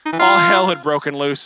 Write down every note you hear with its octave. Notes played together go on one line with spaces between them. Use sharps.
D#4
E3
F4